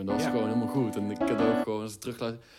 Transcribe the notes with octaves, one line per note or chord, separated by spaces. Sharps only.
B3 D4
C#4 E4
B3 D4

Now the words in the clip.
En dat was Ja. gewoon helemaal goed. En ik had ook gewoon, als ik terugluister...